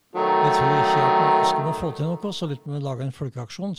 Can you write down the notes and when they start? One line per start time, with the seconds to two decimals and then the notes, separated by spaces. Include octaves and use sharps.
0.15 D#3 F#3 A3